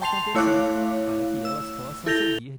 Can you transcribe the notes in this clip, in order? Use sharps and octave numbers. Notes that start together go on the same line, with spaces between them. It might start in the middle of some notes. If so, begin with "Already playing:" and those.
G5 A5 C6 C7 F7
A3 E4 C#5 F5 D6 F#6
E6
E4 A4 G6 A#6 F7 G7